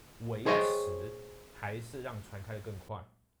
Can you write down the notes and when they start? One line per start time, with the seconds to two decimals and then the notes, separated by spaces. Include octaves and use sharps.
0.46 G#4 C5 C#5 D#5 E5 G5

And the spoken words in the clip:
维持，还是让船开得更快。